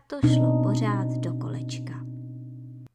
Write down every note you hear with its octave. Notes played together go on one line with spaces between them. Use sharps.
B2 C4 D4 D#4